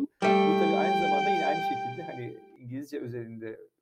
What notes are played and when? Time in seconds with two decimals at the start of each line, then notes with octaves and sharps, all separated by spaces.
0.22 G3 A3 G5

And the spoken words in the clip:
Hı hı. Bu tabii aynı zamanda yine aynı şekilde hani İngilizce özelinde,